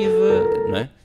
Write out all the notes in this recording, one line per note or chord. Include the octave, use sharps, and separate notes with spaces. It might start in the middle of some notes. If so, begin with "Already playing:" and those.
Already playing: A4
A#4